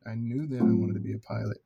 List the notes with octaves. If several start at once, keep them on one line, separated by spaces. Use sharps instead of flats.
A#2 F#3 A3 C4 F4